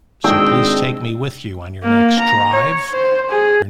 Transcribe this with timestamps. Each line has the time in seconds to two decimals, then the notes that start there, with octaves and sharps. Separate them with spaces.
0.24 G#1 G#3 C4 D4 D#5 G5 E6
1.83 A#3
2.19 A#5
2.52 C#5
2.92 C5
3.29 G#4